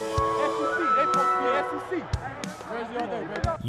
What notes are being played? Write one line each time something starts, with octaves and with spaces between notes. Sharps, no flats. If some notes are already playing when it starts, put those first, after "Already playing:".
Already playing: E4 A4 C#5
C#6
D6
E6
F#6
E6
F#4 B4